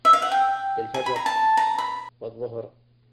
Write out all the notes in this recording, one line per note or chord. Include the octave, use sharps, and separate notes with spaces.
E5
F5
F#5
G5
G#5
B5
A#5
A5
A#5
B5